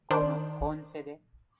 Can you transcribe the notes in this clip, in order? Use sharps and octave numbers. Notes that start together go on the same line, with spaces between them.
D#3 D4 C5 D7